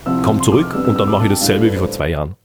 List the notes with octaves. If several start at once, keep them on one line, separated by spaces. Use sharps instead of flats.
C2 C3 F3 C4 E4 E6
C6
D6
F6
F2 C3 G3 B3 D4 E6
E6
E6
D6
A5
G5
A2 G3 D4 F5
A4
B4
C5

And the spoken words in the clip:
komm zurück und dann mache ich dasselbe wie vor zwei Jahren.